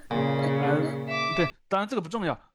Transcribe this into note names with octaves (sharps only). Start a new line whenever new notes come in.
A#2 C#3
E5 D6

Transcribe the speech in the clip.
呃，对，当然这个不重要，